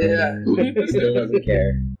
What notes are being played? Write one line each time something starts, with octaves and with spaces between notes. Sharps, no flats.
G#2
B2
C2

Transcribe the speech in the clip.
yeah. Still doesn't care.